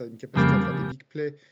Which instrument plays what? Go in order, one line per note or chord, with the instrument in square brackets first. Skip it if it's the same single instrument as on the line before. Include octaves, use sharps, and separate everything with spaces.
[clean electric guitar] F2 C#3 G3 A#3